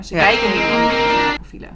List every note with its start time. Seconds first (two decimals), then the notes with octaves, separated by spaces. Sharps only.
0.20 A#3
0.29 C4 A#4
0.43 G#3
0.49 D#5
0.56 C4
0.69 A#3 A#4
0.90 C4 A#4
1.09 D4 F4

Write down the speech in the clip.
Ze Ja. kijken helemaal niet eens meer naar profielen.